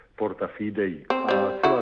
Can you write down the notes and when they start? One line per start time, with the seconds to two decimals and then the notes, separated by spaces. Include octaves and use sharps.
1.10 C4
1.28 G3 C4
1.63 E4 F#4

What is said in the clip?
Porta Fidei. A celá